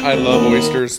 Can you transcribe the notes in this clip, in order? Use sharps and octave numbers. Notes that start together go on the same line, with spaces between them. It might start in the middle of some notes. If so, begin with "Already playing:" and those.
Already playing: C4
D2
D#2 B3
D#3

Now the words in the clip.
I love oysters.